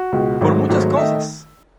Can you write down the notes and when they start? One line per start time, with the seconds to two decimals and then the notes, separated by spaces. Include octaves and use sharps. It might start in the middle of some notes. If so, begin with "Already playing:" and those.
Already playing: F#4
0.12 C#2 B2 G#3
0.41 G#1 G#2 F#3 A3
0.69 G#1 G#2 F#3 A3
0.96 D#3 A3 D#4 E5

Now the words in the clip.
por muchas cosas,